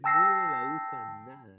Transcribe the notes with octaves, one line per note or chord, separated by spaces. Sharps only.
G5 A5 E6 A#6 C7